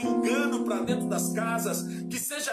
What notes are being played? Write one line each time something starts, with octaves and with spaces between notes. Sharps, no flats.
A#3 B3 D#4 F4 A#4
F3 G#3 B3 F4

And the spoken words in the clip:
engano para dentro das casas, que seja